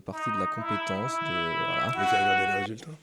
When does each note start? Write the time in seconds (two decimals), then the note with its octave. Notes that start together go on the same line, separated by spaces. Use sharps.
0.12 D#4
0.58 E4
1.03 E4
1.94 F#4